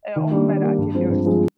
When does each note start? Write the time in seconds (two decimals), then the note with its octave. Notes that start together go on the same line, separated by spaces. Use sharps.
0.16 D#3
0.31 G3 A#3 D4
0.47 D#3
0.63 G3 A#3 D4
0.78 G2
0.94 F3 G#3 C4
1.10 G2
1.25 F3 G#3 C4